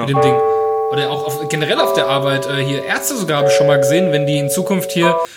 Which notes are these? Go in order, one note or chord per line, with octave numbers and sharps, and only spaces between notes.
A4 D5 G5 C#6
G4 C#5 E5 B5 D6
A4 C#5 F#5
B4 E5 B5 D6